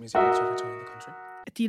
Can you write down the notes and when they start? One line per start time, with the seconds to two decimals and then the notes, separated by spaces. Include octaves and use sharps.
0.15 F#4 A#4 D#5 E5